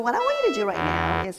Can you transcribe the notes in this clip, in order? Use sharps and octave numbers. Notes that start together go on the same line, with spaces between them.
E5
E2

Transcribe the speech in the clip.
what I want you to do right now is